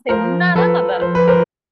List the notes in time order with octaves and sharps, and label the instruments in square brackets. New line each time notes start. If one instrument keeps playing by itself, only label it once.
[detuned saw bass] F3 [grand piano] A#4 C5
[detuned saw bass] F3 [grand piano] A4 B4
[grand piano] C5
B4
A#4 C5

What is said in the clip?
C'est malade.